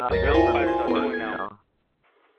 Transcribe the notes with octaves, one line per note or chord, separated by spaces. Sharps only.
C2 F2 A#4 C#5 A6 A#6
E4 F4 C5 D5 G5 G#5
G#5 C6
B3 E4 A4
G#6